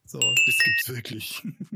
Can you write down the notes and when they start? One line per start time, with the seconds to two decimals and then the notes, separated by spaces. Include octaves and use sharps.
0.22 F7
0.37 E7
0.60 A#6